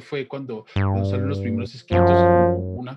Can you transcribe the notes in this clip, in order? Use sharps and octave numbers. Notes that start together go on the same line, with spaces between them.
G2
F#2 F3